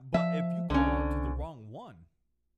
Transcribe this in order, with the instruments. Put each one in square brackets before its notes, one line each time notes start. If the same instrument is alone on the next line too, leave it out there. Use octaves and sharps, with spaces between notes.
[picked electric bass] F3 [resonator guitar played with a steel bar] E5
[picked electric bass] C2 [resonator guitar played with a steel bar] D3 C#4